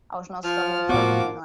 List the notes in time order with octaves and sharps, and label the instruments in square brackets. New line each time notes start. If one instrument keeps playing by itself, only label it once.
[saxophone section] F3 [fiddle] F6
[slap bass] A2 B3 [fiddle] A#3 D6 [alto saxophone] F#4